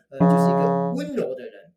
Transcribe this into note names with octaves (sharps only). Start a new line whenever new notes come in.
C#3 F3